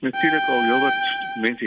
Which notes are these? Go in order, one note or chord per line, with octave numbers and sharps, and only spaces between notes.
G5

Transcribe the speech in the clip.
natuurlik al heel wat mense